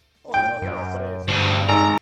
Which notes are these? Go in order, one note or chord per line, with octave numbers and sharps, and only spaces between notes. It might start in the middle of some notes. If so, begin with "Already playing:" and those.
G5
F#2
D2 G2 B2
G#1 A#5